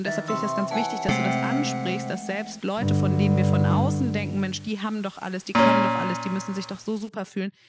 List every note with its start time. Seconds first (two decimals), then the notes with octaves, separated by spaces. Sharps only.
0.05 D#3 E3 E5 A6
0.28 C3 E5 C6 C#6 E6
0.71 E4 B4 C#5 F#5 G#5 A5
1.08 C3 G#3 A3 C4 E5 G5
2.79 G2 D3
5.55 A#2 C#4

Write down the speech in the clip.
Und deshalb finde ich das ganz wichtig, dass du das ansprichst, dass selbst Leute, von denen wir von außen denken, Mensch, die haben doch alles, die können doch alles, die müssen sich doch so super fühlen,